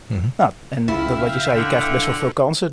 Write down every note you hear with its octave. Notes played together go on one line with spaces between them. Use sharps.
C#2 E4 E5 F5 G5
D3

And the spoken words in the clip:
Mhm. Nou, en dat wat je zei, je krijgt best wel veel kansen.